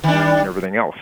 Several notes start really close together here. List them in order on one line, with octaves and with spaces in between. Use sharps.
D#3 D4 G3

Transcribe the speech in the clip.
and everything else.